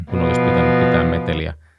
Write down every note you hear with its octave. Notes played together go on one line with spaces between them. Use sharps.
B2 F3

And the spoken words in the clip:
kun olisi pitänyt pitää meteliä–